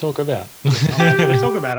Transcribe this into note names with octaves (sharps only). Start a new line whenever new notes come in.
G4